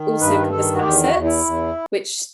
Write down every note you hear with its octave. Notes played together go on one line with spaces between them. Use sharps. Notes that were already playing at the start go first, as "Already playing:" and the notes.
Already playing: D#3
G2 B4
D#3 A4
F#4
E2 G4
F#4
E2
E4
E2